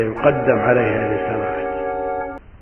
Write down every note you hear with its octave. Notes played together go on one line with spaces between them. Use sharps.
C#4 D4 G4 A#4 C#5 F#5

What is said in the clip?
يقدم عليها إذا اجتمعت